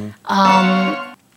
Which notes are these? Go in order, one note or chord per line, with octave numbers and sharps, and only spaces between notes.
B3 D4 C#5 F5 F#5 A5 C6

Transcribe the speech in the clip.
Um,